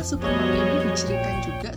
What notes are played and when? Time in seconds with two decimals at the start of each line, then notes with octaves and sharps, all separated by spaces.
0.21 F#3 G3 B3 G#4 C#5 D#5
1.08 C#5 G5